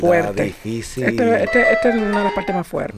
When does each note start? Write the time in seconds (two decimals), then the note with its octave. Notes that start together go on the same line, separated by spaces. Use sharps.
1.47 E5
1.65 E5
1.85 G5
1.98 A4
2.13 A#5
2.28 G#4
2.48 G5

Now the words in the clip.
Fuerte. Difícil. Este, este- esta es una de las partes más fuertes.